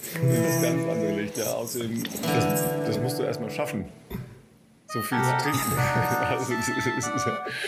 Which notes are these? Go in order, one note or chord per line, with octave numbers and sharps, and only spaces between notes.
E3
D3 E3
D#5
G4 A4 A#4 F#5
G#4
D4 D#4 F#4
E5 A5
D5 F#5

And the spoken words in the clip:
Ins ganz andere Licht, ja. Außerdem, das, das musst du erstmal schaffen so viel ja. zu trinken. also das ist ja,